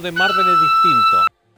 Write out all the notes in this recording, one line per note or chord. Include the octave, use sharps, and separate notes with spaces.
F#6
E6